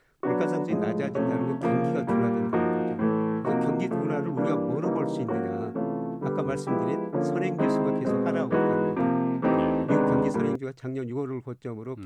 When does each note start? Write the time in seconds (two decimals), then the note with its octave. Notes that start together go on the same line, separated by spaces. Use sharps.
0.23 F#3 B3 D4 F#4
0.69 A2 F3 G#3
1.15 C3 F3 A3 C#4
1.61 C#3 F3 A#3
2.07 A#2 G3 A#3
2.53 F3 A#3 D#4 F#4
2.99 A2 E3 A3
3.45 C3 F3 A#3 D#4 F#4
3.91 C#3 F3 A3
4.37 E3 G3 A#3 D4
4.83 C#3 E3 G3 A#3 D#4
5.28 F3 A#3 C#4 F#4
5.74 C3 E3 A3 C#4 F4
6.21 D3 G3 B3
6.67 F3 G#3 B3 E4 G4
7.13 D3 F3 A#3 C#4 F4
7.58 D#3 G#3 C4 E4
8.05 B2 G#3 C4
8.51 E3 G#3 B3 D#4 F#4
8.96 C3 F3 A#3
9.42 E3 A3 C4 D#4 G4
9.88 C3 D#3 G#3 B3 D4
10.34 A#2 G3 A#3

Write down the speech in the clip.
물가 상승이 낮아진다는 건 경기가 둔화된다는 거죠. 그래서 경기 둔화를 우리가 뭐로 볼 수 있느냐. 아까 말씀드린 선행 지수가 계속 하락하고 있다는 거죠. 예. 미국 경기 예. 선행지수가 작년 6월을 고점으로 음.